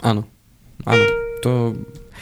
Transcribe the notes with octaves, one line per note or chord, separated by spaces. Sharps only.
A#4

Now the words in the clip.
Áno. áno. To